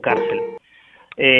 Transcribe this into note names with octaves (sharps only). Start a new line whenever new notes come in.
A4
A#4